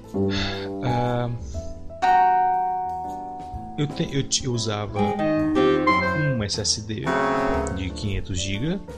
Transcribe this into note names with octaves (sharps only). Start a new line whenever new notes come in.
G2
G#5
F#4 F#5 G5 A#5
G#3 G5
D#3 D#5
D#3 C4 F4 G4
F#2 E4 C6
C5
C#3 F#3 A3 C4